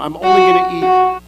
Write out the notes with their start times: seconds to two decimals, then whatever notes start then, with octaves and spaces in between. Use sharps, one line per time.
0.23 F#4
0.82 F#4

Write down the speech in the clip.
I'm only going to eat